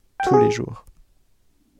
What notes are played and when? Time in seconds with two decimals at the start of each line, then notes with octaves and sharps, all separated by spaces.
0.20 G5
0.27 F#4
0.34 G#4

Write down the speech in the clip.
tous les jours.